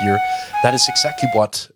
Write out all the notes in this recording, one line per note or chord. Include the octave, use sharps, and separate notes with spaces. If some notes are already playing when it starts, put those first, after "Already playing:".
Already playing: F#5
G#5
F#5
F5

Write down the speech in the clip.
year. That is exactly what